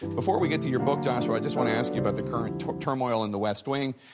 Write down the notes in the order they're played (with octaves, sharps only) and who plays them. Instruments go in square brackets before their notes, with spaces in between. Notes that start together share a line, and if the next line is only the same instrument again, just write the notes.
[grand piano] G2 E3 G3
C3 E3 A3
D3 F#3 A#3
F3 A3 D4 G4
F#3 B3 D4 F4 A4
C#2 C3 D#3 G3 C4
F2 D3 G3 C4 E4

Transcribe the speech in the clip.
before we get to your book, Joshua, I just want to ask you about the current t- turmoil in the West Wing.